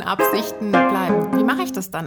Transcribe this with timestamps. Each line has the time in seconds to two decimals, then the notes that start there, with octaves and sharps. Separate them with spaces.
0.19 E4 G#4 C5
0.33 D#4
0.73 C4 F4 C5 D5 F5 G#5
1.09 G#3
1.33 C4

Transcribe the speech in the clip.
Absichten bleiben. Wie mache ich das dann?